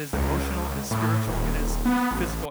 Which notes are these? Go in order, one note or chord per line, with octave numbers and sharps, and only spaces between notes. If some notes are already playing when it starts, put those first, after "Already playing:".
C#2
A2
D#1
B3
A1